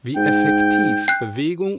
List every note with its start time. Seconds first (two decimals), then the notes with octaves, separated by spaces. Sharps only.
0.16 G#2 G5 G6
1.08 G5 F#6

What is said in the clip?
wie effektiv Bewegung